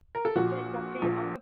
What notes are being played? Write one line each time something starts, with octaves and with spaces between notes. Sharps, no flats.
A#4
A4
A#1 A#2 F3 F#4
A#1 A#2 F3